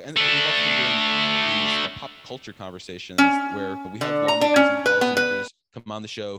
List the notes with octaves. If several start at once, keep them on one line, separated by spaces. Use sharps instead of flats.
A3 D4
C#4
D3
A#5
D4
C#4
B4
B3
B4